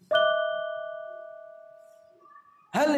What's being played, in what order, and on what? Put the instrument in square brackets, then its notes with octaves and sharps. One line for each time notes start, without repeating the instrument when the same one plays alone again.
[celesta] D#5 E5 D6 F#6 G7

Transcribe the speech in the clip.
hal